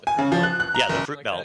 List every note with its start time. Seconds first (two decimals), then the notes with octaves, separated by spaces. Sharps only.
0.07 G#5
0.19 C#3
0.32 F3
0.43 F#6
0.60 F#6
0.75 A#5
0.89 F#1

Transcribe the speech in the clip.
The fruit belt? Yeah, the fruit like belt.